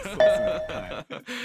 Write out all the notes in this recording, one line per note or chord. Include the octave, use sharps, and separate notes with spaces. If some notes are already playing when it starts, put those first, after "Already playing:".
D#5